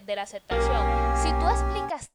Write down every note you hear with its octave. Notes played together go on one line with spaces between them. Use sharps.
B1 A#3 C#4 G4 A#4 G#5